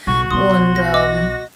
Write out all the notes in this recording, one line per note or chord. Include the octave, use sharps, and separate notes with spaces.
B1 F#4 C#6
B1 B3 C6 D#6
A#6
D#5 D6 A#6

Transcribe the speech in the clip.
und ähm,